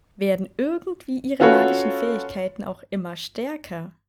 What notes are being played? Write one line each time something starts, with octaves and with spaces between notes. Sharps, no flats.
C#4 F4 F#4 A4 B4 C#5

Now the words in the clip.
werden irgendwie ihre magischen Fähigkeiten auch immer stärker.